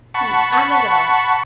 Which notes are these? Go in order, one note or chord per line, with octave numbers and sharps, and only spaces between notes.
F#5 A5 B5 C#6